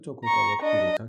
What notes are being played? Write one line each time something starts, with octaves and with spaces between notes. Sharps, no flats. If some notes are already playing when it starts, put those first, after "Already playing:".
A#5 C#6
D4 D#5